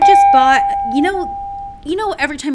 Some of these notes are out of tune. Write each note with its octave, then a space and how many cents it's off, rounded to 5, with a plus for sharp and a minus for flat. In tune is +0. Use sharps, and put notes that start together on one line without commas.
G5 +30